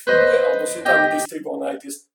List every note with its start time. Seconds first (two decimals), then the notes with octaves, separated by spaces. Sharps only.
0.07 B4 C5 D#5
0.85 G4 D#5 G5